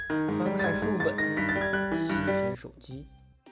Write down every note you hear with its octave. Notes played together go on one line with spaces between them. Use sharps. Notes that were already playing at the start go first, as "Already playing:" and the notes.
Already playing: G#6
D#3
G#2
G3
A6
G#2 G#6
G#2
G#2 A6
D#3 A#6
G2 B6
A6
G3
G#6
G3 F#6
E3
G2
G3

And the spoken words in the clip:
翻开书本，熄屏手机，